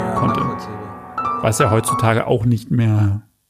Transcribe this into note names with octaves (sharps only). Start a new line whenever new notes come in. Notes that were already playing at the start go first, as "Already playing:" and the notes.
Already playing: E2 B2 F#3
C#6
D6
C#6
E6
D6
E6
C#6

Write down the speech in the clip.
konnte. nachvollziehbar. Was ja heutzutage auch nicht mehr